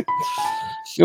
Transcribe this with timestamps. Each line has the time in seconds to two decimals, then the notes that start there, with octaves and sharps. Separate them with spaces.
0.08 B5
0.38 G#5
0.45 A5